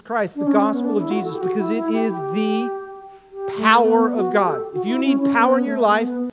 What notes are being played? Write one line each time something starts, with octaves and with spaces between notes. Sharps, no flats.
D4
C#4
B3
D4
E4
F#4
A4
G4
F#4
E4
E4
G4
G4
G4
A3
B3
B3
F#4
G4
A4
F#4
E4
C#4
C#4
B3
A3
B3
B3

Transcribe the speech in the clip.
Christ, the gospel of Jesus, because it is the power of God. If you need power in your life,